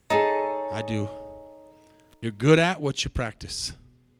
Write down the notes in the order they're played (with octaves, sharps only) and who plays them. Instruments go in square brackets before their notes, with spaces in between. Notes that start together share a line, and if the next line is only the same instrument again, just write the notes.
[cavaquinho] D#4 A4 A5 [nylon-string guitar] G#4 C#5